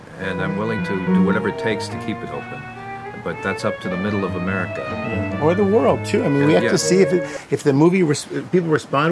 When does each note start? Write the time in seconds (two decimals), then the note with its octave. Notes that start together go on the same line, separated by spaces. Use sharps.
0.21 E3 B4
0.38 D#3
0.49 E3
0.63 B4
0.78 F3
1.07 F#3 A#4
1.27 C#3
1.49 C3
1.71 G#2
1.92 A#2 F4
2.34 F#4
2.77 G4
3.05 G#4
3.34 A4
3.62 C#5
3.83 A2
3.91 D5
4.05 G#2
4.19 D#5
4.27 G2
4.41 A2
4.47 G#2 E5
4.76 D#5
4.91 A2
5.04 E5
5.12 G2
5.33 G#2 D5
5.61 G#2
5.76 A4
5.89 G#2
6.18 A2 B4
6.39 D3
6.60 A#2 C#5
6.82 D#3
7.04 D3 C#5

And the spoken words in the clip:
and I'm willing to do whatever it takes to keep it open. But that's up to the middle of America. Yeah, or the world too. I mean, we have yeah. to see if it, if the movie res- people respond.